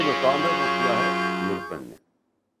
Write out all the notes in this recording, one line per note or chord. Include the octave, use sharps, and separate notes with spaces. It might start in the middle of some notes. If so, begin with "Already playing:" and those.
F#3 C#4 F4 G#4 C#6 G6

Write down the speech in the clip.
جو کام ہے وہ کیا ہے؟ یورپین نے۔